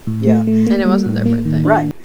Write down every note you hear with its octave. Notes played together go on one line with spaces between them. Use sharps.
A2
A3
A3
A#3
G3
A2
A#3
D#3
D4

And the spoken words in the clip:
yeah, And it wasn't their birthday. right.